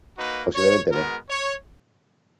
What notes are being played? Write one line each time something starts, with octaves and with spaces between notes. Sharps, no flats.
A#3 D#4 F#4 B4
C#5
G#3 B3 F#4 A#4
C#5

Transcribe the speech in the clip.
Posiblemente no.